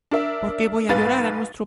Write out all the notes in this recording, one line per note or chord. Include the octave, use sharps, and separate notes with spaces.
D4 A#4 E5
B1 G#2 B4 F5 A6